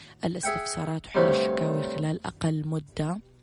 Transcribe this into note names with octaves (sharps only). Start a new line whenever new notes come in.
G#4 E5 F#5 G5
D2 G2 C3 F#3 G3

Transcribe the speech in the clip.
الاستفسارات وحل الشكاوي خلال أقل مدة